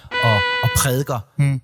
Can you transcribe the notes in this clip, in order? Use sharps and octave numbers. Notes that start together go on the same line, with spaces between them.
B4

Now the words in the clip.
og, og prædiker, mm.